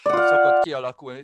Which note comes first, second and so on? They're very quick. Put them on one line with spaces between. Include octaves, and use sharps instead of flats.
D5 F#5 F4 F5